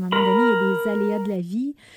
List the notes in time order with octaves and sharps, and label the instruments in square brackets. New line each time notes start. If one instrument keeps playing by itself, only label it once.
[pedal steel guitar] A#4 B5